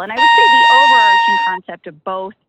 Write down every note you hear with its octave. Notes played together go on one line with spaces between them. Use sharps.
A#5